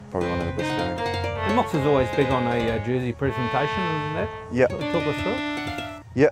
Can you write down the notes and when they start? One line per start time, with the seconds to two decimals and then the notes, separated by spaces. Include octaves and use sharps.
0.21 C4 B4
0.41 B4
0.59 D#4 C5
0.70 F#5
0.79 F5
0.97 A#3 F5
1.06 F#5
1.14 F5
1.24 D5
1.36 A3
1.49 C#5
1.74 G#3 C5
2.13 C5
2.21 B4
2.31 C5
2.51 C#5
2.60 D5
2.68 C#5
3.28 A3
4.70 C#5
4.81 D4 D5
4.94 D5
5.00 D#5
5.18 E5
5.38 E5
5.57 F#5
5.67 F5
5.78 E5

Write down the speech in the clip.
probably one of the best feelings. And Mox is always big on a uh, jersey presentation and that. Yeah. Talk- Talk us through it. Yeah,